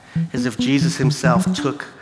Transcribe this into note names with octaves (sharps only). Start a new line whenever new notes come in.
E3
B3
B3
E3
D3
E3
F#3
F#3
D4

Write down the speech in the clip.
is if Jesus himself took